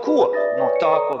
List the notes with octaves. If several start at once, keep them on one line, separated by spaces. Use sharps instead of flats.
F#4 G#4 B4 B5
D5 E5 D#6 A6 A#6
B4 C#5 D5 G5 G#5 C#6
C#7
A4 D5 A#5 D#6